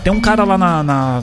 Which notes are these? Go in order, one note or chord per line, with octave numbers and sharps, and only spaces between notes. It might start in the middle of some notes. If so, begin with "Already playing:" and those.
A#3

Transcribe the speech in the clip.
Tem um cara lá na, na,